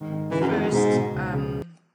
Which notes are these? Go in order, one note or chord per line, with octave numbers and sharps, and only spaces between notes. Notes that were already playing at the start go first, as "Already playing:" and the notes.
Already playing: G#2 D#3
D#3
C#3 E3
F#2
E2 G#3
F#2
G#2 B2
B2
C#2
C#3